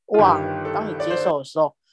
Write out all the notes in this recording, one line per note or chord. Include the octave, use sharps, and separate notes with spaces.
F4
G1 G2 D#3 G4
A4
D5
C5